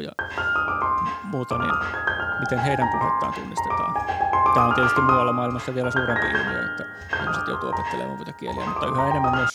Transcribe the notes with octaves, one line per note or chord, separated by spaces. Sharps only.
G6
F6
D#6
D6
C6
D6
F6
D#6
D#6
G#6
G6
F6
F6
G5
G#5
G5
G#5
A#5
D6
C6
A#5
D6
G#5
G5
G#5
C6
D6
D#6
F6
D6
C6
D#6
F6
G6
G#6
A#6
G#6
G6
F6
G6
F6
D#6
D6
C6
A#5
A#5
C6
D#6
D6
C6
A#5
G5
D#6
F6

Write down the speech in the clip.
ja muuta, niin miten heidän puhettaan tunnistetaan. Tämä on tietysti muualla maailmassa vielä suurempi ilmiö, että ihmiset joutuu opettelemaan muita kieliä, mutta yhä enemmän myös